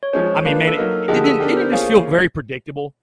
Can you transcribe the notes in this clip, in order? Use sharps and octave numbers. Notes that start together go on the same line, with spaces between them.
C#5
F3 G#3 C#4 C5
A#3 D4 F4 B4
A4
F#3 A#3 D#4 A#4
D3 F3 A#3 D#4 G4 G#4
A4
B3 D4 G4 A#4
C5
A#3 C#4 F4 G#4